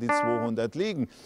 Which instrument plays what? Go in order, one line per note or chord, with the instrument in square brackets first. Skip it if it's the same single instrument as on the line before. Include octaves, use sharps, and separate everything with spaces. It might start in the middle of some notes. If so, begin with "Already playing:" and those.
[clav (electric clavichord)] D4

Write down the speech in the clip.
die 200 liegen.